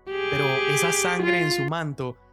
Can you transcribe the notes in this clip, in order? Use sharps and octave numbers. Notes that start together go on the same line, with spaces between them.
G4 G#4
F4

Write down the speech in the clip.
pero esa sangre en su manto